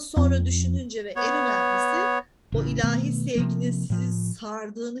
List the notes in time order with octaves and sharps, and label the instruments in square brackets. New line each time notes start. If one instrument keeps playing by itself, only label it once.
[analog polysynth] F2
[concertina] B3 C#5
[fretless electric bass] A1 C#3 E3
B2 D#3 A3 B3
C3 F3 A#3
A2 F3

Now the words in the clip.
sonra düşününce ve en önemlisi o ilahi sevginin sizi sardığını